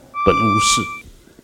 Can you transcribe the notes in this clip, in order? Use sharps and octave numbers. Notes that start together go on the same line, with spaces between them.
D6